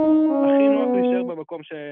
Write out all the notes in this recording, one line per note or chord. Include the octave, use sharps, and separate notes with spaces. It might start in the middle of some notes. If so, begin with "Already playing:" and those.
Already playing: D#4
C#4
B3